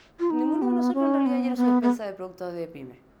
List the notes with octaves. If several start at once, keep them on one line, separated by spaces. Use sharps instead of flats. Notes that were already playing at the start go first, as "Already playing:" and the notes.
F4
D#4
B3
C#4
B3
B3
B3